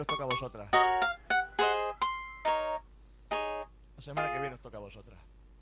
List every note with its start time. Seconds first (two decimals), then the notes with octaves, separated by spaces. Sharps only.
0.09 C#6
0.30 C#6
0.73 F#4 A#4 C#5 D#5
1.02 F5
1.30 F#5
1.59 G#4 C5 D#5 F#5
2.02 C6
2.45 D#4 A#4 C#5
3.31 D#4 G#4 C#5
4.17 F4 G#4